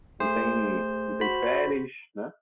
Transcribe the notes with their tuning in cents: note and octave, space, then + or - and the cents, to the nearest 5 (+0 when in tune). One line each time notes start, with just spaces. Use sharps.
A3 +0 G#4 -40 C5 +0
F#4 +0 C5 +0 B5 +0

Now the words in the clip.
Não tem, não tem férias, né?